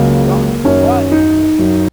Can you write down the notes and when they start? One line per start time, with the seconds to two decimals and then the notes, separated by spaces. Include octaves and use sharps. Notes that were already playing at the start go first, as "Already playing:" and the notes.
Already playing: C#2 C#3 F#3 A#3
0.64 F#2 D#3 F#3 C#4
1.11 D#4
1.58 F#2 F#3